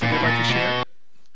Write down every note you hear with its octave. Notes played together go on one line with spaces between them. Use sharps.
A#2
B2
A#2
B2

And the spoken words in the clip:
that they'd like to share?